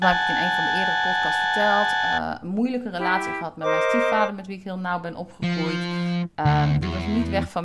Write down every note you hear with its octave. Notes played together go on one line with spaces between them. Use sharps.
F#5 G#5 A5
E4 G4
A#4 C5 D#5 D6
F3
D2
E2